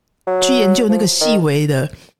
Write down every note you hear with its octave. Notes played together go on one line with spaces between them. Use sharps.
F#3
F3
D#3